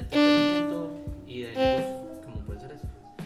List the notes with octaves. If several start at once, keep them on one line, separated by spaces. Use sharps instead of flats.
D4
C4